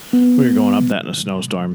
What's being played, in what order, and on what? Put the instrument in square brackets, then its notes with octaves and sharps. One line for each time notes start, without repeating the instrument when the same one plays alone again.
[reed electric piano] B3